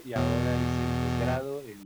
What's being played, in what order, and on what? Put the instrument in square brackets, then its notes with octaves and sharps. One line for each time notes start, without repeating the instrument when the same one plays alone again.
[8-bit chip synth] E2 B2